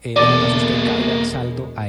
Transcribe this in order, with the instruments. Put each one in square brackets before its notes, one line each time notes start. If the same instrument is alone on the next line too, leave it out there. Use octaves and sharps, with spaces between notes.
[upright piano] E1 D#7 [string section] B2 G#3 [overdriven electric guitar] A#3 A4 [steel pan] D5